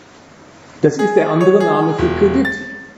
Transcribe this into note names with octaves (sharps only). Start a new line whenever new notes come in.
G#4
C#5
G#4
E1
A6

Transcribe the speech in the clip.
Das ist der andere Name für Kredit.